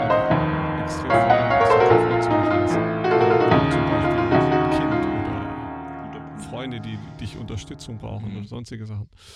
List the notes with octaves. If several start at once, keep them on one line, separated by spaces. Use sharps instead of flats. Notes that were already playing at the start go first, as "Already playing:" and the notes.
Already playing: C#2 C3 D#3 C#5 F5 F#5
C5 D#5
F1 D#2 D#3
C2 A#2 C#5 F5
D#5 F#5
C#5 F5
A#4 C#5
A4 C5
F#4 A#4
A#1 A#2 F4 A4
F4
D#4
D#4
F4
A1 A2
F#4
F4 A4
F#4 A#4
F4 A4
D#4 F#4
D#2 C#3 D#4
F4
D#4
F4
F4
D#2 C#3 D#4 F#4
D#4 F#4
D#4
F4